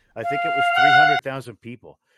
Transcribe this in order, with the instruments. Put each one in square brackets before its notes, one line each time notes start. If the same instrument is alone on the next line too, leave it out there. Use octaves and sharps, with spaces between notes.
[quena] F5
[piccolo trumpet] F#5